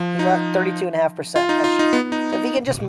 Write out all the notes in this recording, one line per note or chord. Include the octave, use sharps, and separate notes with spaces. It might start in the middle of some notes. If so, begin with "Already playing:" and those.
Already playing: F3
D#4
F4
D#4
F4
D#4
B3
D#4
D#4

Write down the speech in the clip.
He let 32.5% last year. So if he can just Mhm.